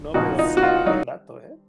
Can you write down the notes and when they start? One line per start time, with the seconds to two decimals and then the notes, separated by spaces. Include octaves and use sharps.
0.14 A#2 F3 D#4 F#4
0.39 D#4
0.57 F#4
0.63 F4
0.86 F#3 D#4